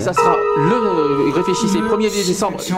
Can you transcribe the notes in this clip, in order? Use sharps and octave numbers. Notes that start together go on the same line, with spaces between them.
G#4 A#4 A#5 B5 D#6 E6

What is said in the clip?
ça sera le. euh, Réfléchissez, Le 1er décembre.